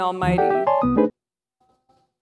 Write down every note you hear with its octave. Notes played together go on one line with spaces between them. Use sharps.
D#2 F3
G4 A4 D5 F#5 G5
G4 E5
C#5 D5 G#5 A5 C6
C2 B3 D#6
A3 D4 D#4 G#4 B4 C5